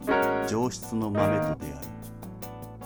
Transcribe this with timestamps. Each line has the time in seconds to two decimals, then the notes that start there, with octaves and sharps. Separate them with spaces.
0.07 G#3 C#4 F#4 A#4 C#5
1.15 D#3 A#3 D#4